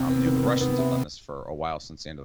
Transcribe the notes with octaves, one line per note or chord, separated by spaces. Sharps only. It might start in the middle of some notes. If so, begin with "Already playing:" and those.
Already playing: C3
B3
D#3
B3
B3
C3